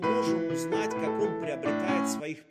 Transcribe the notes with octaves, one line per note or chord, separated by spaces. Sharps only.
A2 B4
E3
E3
A2 A4
B4
A2
A4
E3
A4
E3 E4
A2 D4
A2 C#4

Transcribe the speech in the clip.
можем узнать, как он приобретает своих